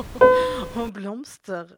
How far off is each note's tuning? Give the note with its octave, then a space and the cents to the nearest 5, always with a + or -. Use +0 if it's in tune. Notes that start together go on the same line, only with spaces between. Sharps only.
B4 +45